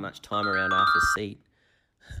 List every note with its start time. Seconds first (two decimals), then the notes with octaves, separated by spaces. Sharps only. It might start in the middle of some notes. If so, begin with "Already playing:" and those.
0.33 D#6
0.43 F6
0.53 G6
0.71 D6
0.79 D#6
0.87 F6
0.95 G6